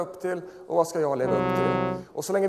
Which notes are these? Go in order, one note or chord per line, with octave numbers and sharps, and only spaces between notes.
C2 C3 F#3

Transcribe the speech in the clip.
upp till och vad ska jag leva upp till? Och så länge